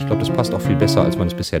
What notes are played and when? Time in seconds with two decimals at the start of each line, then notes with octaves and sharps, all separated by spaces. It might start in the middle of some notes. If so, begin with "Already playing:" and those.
Already playing: C#3
0.12 E4
0.29 F3
0.46 A#3
0.65 C#3
0.82 E4
1.00 F3
1.16 F3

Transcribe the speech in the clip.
ich glaube, das passt auch viel besser, als man es bisher